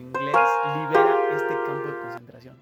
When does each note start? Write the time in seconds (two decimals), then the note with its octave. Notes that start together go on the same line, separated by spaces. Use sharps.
0.14 C5
0.34 A#4 F5 G#5 C#6 F6 D#7
0.94 F4 G4 G#4 D6